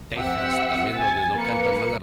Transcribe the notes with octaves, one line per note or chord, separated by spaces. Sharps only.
C4 G4 E5 F#5 E6 C#7
G#5 A6
A#3 B4 C#7